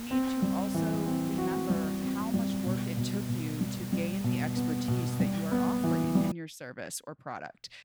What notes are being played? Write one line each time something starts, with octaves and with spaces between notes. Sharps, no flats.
C4
G3
E3
C4
F#4
G3
C4
G3
B2
B2
B2
G3
G3
B2
B3
B2
G3
B3
E3
G3